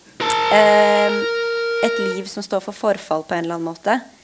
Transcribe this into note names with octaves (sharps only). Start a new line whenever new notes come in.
A#4 A5